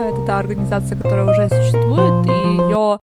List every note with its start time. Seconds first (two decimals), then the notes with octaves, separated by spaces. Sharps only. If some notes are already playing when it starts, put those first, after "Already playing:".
Already playing: A#4
0.12 C2
0.58 C2
1.04 A#2 C5
1.28 D#5
1.51 A#2 C5
1.74 A#4
1.97 F3 C5
2.29 C5
2.44 F3
2.59 C5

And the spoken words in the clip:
Это та организация, которая уже существует, и ее